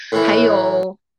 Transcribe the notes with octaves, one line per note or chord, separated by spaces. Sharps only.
A2 E3